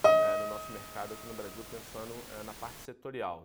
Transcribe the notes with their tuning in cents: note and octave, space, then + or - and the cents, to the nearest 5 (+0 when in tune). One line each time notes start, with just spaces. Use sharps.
D#5 +30